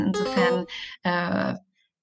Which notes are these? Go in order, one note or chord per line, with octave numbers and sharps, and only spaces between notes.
G#4
C4
B3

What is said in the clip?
Insofern äh,